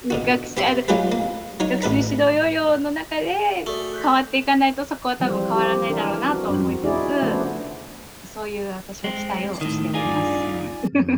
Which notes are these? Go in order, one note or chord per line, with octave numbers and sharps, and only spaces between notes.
B2 D3 F#4
B3 G4 E5 C6
F#3 G#3 F4 G4 G#4 B4
A#3
F#3 D#4 C#5
A1 A4 B4 A#5
A3 F#4 G#4 D5
F#6 G6 B6
E3 F3 G3 C4
C4 G4
E3 D4 A#4
C4 F#4
D#4 E4 F#4 G#4 D5
C#3 F3 A3 B3 D4 C5
G#3 C4
A2 D#3
D#4 F4 G#4 D5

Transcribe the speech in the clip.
学習、あの、学習指導要領の中で変わっていかないとそこは多分変わらないだろうなと思いつつ、そういう私は期待をしております。